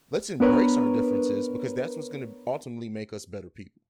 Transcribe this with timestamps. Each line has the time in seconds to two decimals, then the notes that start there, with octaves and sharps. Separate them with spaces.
0.40 B3 D4 A#4 B4 C#5